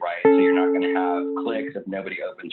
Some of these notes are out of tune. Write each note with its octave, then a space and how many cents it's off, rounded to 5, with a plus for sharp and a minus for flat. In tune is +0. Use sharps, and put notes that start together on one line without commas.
C#4 +0 A4 +0